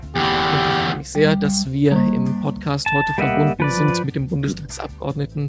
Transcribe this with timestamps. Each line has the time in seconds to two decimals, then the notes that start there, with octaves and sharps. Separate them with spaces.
0.16 E2 D3 G4
1.15 G3
1.92 G3 A#3
2.86 A5
3.18 G3 A#3 D#5 E5 F#5
3.60 F3 B4 D5